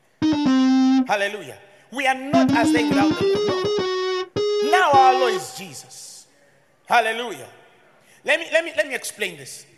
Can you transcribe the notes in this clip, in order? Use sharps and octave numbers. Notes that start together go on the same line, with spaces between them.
D#4
D4
C4
C4
C#4
D4
D#4
D4
C#4
D#4
F4
G4
G#4
F#4
G#4
F#4
G#4
F#4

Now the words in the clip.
Hallelujah. We are not as they without the law. No. Now our law is Jesus. Hallelujah. Let me, let me, let me explain this.